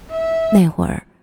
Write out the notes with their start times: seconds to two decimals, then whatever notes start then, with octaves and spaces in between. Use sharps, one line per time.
0.10 E5